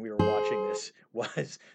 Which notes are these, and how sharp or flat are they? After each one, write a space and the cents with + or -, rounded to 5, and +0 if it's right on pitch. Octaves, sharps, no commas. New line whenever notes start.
G#4 +30 C5 +0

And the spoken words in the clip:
we were watching this was